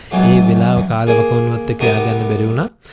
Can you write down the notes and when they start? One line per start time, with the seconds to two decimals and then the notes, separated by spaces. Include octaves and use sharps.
0.11 C#2 B2 E3 F#3
1.07 A#3 G#4
1.80 C2 G2 B3 A#4 D#6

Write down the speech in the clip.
ඒ වෙලා කාලවකවුණුවත් එක යාගන්න බැරිවුණ